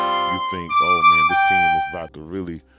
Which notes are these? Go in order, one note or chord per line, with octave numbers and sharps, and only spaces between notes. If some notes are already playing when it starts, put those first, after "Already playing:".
Already playing: G3 C4 F4 C6
D6
D6
G5